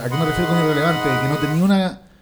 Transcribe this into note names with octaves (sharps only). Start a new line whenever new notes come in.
G#2 D#5 F#5 B5 C6